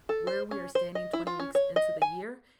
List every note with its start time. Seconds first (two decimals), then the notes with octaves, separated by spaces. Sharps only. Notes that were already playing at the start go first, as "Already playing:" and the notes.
0.09 A4
0.27 C5
0.51 C#4
0.75 C5
0.95 D#5
1.13 E4
1.27 F4
1.40 C#4
1.55 C#5
1.76 D#5
2.02 G#5